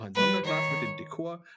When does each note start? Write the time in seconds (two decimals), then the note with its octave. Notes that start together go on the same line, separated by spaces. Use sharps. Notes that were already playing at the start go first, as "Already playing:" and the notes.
0.15 G3 B4
0.45 D#3 C#5